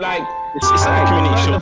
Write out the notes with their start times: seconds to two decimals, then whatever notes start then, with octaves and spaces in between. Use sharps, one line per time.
0.04 C5 A5
0.62 F2 G4 B4
0.81 F#2 G#3 C#5 G5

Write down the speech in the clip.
like It's, it's like, like a community the third, shield.